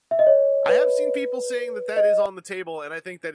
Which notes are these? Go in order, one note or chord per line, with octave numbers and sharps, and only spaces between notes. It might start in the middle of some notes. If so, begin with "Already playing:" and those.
E5
D#5
C#5
B4
D#5